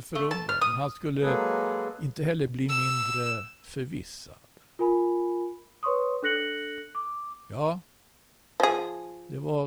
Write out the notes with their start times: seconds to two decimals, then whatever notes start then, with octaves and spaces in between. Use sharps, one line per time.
0.15 A3
0.31 A5
0.49 F6
0.62 D#6
1.21 F#3 G#3 A#3 G#4 A4 B4
2.69 E6
4.79 F4 A#4 G#5 B5
5.83 B4 C#5 C6 C#6 D#6
6.22 D4 A4 F#6 A#6 C#7 F#7
6.95 D6
8.60 F3 G#4